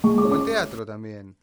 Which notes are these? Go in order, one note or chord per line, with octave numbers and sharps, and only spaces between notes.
G#3 C#6
D6
C#4
D6